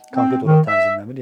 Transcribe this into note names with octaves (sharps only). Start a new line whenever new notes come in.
C4
D#3
E5